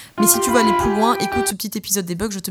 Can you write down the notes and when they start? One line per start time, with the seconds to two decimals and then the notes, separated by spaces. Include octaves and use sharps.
0.18 F4 C6
0.34 G4
0.48 F4 B5
0.64 F4
0.80 G4 G#5
1.12 G5
1.32 G4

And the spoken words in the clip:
mais si tu veux aller plus loin, écoute ce petit épisode des bugs, je te